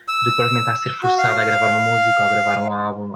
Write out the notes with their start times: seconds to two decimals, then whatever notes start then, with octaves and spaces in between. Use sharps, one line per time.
0.08 E6
1.03 F#4
1.18 F5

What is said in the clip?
do que provavelmente a ser forçada a gravar uma música ou a gravar um álbum,